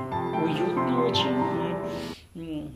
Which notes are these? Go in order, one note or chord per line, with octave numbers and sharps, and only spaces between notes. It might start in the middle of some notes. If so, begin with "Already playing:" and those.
Already playing: C3 C6
F2 A5
A3 G5
F3
C3 C6
E2 C6
A5
G3 A#5
E3 A#5
E2
F1